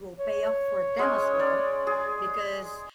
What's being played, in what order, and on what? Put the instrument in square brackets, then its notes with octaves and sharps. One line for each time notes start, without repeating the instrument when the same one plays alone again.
[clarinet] C#5
[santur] G#3 C#4 G#5
D5
G#4